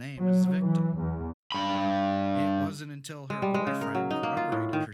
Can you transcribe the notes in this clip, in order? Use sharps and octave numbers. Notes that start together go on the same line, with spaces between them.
F#3
E3
E2
G2 B5
G#3
G3
G#3
C#3
A#4
F#3
D#4
A#3
F4
A2
D#3